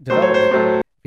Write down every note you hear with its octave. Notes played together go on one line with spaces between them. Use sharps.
A2 F#3 A3 C5
C#5
C5
A2 F#3 A3 C5